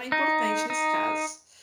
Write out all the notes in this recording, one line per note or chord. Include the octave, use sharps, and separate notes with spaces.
D#4
D#4